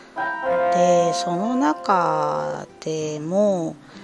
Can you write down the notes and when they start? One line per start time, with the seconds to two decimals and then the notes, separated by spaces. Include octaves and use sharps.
0.16 E4 G5 A#5
0.43 C4 F5